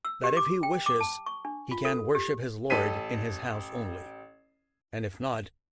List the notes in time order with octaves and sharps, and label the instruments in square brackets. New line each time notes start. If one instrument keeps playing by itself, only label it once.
[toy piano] E6
G4
D6
G5
D6
A5
C#6
D4
F4
A4
G4
[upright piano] A1 A4 B6 D#7